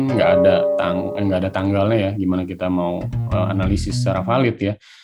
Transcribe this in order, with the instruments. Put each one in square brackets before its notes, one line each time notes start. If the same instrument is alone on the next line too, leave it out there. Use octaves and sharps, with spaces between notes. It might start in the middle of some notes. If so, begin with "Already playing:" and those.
[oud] C#3 G3
[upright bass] A#2
A#2
G#2
D#1
B2
F#3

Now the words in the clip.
nggak ada tang nggak ada tanggalnya ya. Gimana kita mau eh, analisis secara valid ya.